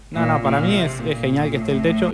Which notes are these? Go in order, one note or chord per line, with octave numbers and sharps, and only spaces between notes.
A#2
A#2
C3
A#2
A2